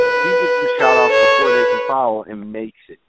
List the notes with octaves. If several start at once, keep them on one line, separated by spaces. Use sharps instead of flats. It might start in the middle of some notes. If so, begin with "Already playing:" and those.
Already playing: B4
A4
C#5
B4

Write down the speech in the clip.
He gets the shot off before they can foul and makes it.